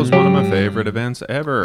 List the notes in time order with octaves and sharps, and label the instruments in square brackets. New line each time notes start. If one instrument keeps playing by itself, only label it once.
[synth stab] F#3 [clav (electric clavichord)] G4